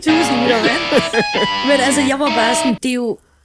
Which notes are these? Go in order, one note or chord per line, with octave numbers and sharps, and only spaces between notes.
A#2 C#3
F#2
E4 D5
G#5
G2 B5
D#4 E5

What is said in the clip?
4.000 liter vand. Men altså, jeg var bare sådan, det er jo,